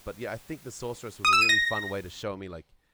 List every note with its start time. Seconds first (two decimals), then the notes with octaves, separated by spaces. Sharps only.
1.25 D#6
1.33 E6
1.41 D#7
1.49 A#6